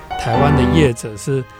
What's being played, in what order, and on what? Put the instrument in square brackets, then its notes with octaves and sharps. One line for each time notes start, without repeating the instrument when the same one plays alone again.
[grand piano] F#5
G5
E2 B2 G3 A5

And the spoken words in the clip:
台湾的业者是。